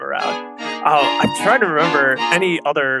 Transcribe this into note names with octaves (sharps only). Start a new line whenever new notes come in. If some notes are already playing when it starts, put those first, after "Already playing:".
B3 D4 G#4 G#5
A#3 D#4 G#4 A#5
D4 F4 G#4 A#5
B3 D#4 G#4
B3 D4 F4 G#4
A#3 F4 G#4 A#5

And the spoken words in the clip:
around. Uh, I'm trying to remember any other